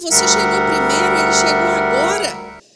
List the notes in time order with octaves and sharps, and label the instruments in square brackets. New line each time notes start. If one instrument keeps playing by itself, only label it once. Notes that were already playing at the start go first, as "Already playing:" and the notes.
[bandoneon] D2 G3 A#4 E5 F#5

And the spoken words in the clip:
Você chegou primeiro, ele chegou agora.